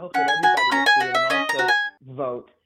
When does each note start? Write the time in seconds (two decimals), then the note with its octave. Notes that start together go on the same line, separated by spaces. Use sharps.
0.14 C#4 F#5
0.28 G#5
0.43 F#4 G#5
0.57 B5
0.72 C#4 A#5
0.86 G#5
1.00 F#4 F#5
1.15 E5
1.30 C#4 D#5
1.49 A#5
1.59 F#4
1.68 G#5